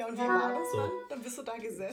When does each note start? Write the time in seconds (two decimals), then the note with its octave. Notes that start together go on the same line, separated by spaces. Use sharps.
0.18 B3
0.28 F#4
0.37 B3
0.47 B4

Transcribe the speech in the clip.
Ja, und wie war das So. dann? Dann bist du da gesessen.